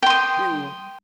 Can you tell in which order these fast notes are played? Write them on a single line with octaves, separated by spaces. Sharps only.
G5 C6 D#6